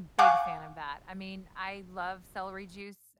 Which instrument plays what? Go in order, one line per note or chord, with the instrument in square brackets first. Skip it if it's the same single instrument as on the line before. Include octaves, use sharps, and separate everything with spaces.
[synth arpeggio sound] F5 F#5 G#5 C#6 D6 F#6